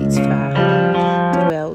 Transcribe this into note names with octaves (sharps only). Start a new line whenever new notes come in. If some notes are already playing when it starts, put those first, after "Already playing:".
Already playing: C#2
C#3
F3 G3
F3
C#4